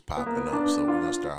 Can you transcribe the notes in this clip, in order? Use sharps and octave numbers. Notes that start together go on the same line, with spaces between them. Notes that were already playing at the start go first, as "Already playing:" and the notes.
B3
A#3
B3
D4
F4